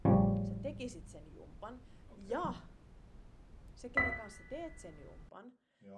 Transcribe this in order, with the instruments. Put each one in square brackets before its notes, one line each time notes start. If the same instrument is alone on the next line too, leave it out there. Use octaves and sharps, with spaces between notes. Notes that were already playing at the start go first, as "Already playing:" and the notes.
[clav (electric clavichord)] A1 C#3 F3 G3 C#5
[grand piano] B6